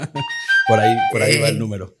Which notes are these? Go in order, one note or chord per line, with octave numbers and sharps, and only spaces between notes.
A#5
A#6
G6
G5
F#5
G5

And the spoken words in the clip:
por ahí, por ahí va el eh, número.